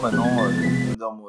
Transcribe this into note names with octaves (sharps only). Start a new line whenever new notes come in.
C3 F3 G#3 B3 F#6
G#6
A6
A6
C3 F3 G#3 B3 B6